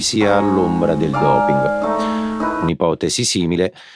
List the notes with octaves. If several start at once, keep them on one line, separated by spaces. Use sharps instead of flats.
G#2 A#5 C#6
D5 F5 G#5 A#5
A3 D#4
D#4 E4 B4